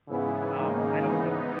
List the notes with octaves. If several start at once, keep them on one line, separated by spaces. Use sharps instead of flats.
G#2 C#3 E3 B3 E4
G#2 D#3 A#3 D#4
G#2 E3 B3 D#4